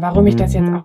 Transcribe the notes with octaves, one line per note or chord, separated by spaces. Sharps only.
E2
A#2
C2
F3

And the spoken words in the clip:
warum ich das jetzt auch